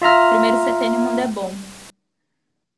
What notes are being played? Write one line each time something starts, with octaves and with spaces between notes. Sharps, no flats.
F4 E5 A#5 F6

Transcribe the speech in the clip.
Primeiro CTN, o mundo é bom.